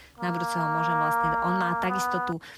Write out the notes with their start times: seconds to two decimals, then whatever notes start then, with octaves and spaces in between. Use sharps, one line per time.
0.19 A#3
1.89 B3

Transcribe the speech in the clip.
na budúceho môžem vlastne... On má takisto tu